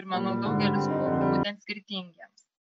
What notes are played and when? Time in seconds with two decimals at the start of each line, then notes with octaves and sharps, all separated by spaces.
0.13 A#2 G3
0.29 G3
0.45 G#2 D3
0.60 G3
0.75 G2 C4
0.90 D#4
1.06 F2 D3
1.21 G3